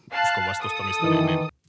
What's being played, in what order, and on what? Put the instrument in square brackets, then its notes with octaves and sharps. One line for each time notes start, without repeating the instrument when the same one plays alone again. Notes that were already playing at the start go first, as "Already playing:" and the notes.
[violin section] F5 A5 F#6
A4 D#6
[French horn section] D#3 E3